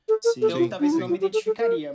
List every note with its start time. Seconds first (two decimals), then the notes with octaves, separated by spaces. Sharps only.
0.09 A4
0.25 A#4
0.42 A4
0.58 F4
0.80 D4
0.92 E4
1.09 F4
1.21 G4
1.33 A4
1.46 A4
1.59 A#4